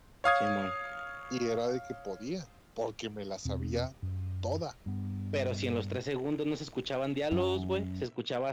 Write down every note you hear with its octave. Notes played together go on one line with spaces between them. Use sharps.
C#5 F5 D#6 G#6
E2 B2 C4
F#2
G2 B3
F#2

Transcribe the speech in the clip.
Simón. Y era de que podía, porque me la sabía toda. Pero si en los tres segundos no se escuchaban diálogos, güey, se escuchaba